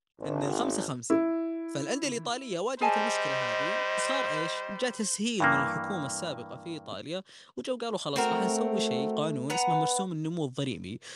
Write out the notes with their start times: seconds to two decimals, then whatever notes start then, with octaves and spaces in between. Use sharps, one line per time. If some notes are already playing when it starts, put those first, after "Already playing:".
0.21 G#1
1.10 E4
2.81 G3 G#4 C5 D#5 G#5 A5
5.40 G2 E3 A#3
8.16 A3 C4 F#4 A#4
9.50 B3 F#5 A#5